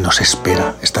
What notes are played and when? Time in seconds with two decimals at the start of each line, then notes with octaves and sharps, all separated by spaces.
0.24 B2
0.49 F#3 A3 D4 A4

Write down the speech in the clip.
nos espera, está